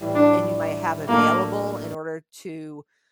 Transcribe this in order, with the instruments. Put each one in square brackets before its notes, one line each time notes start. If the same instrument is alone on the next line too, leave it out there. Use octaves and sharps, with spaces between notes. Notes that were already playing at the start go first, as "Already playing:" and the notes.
Already playing: [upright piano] A2 E3 G3
[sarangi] D4
[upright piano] A2 F#3 A3 D4 [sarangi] A#3